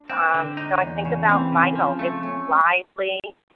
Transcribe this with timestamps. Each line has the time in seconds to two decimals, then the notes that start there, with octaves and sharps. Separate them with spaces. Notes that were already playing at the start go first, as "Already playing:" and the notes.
Already playing: D4
0.10 C4
0.34 D3
0.57 D#4
0.81 E2 C#4
1.05 C#3 C#4
1.29 E3 C4
1.52 C#3
1.75 F3
1.99 A3
2.23 A3 C#4